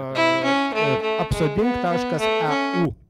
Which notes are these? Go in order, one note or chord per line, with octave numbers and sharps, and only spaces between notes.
E4
C#4
A3
A3
G#3
B3
B3
A3
C#4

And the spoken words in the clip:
E, Apsodink.eu